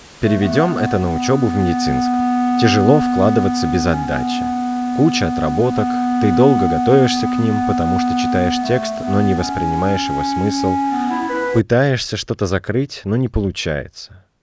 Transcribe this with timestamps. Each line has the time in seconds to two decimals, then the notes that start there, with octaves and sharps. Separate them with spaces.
0.23 A3
0.41 B3
0.61 B3
0.99 B3
3.92 C#4
4.04 B3
5.57 B3
7.09 B3
8.63 A3
9.00 B3
9.38 C#4
10.91 B3
11.10 E4
11.30 B4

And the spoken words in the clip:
Переведем это на учебу в медицинском. Тяжело вкладываться без отдачи. Куча отработок, ты долго готовишься к ним, потому что читаешь текст, но не воспринимаешь его смысл. Пытаешься что-то закрыть, но не получается.